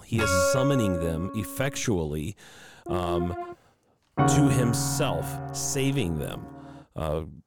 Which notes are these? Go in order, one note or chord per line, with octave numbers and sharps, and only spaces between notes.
C#4 C#5
F4
D#2 C#3 F#5 C#6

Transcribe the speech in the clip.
He is summoning them effectually um, to himself, saving them, uh,